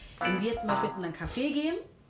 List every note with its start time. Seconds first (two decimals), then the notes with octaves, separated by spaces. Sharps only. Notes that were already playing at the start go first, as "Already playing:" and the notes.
0.21 E3 B3 E4 A4 D5 F5
0.57 F5
0.69 C3 E3 G#3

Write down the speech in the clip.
Wenn wir zum Beispiel jetzt in ein Café gehen,